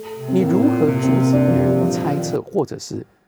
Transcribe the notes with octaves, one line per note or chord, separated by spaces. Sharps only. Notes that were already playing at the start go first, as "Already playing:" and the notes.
Already playing: A3
C3
C4
A2 A#3
A#2 C4
C3 A#3
C4
A#3
D4
F3
G3
A#2 F3
A#2
D#3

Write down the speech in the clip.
你如何阻止别人猜测，或者是